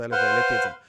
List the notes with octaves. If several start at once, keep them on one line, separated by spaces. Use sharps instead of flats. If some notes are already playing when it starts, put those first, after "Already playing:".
B4 C5 F5 F#5 C6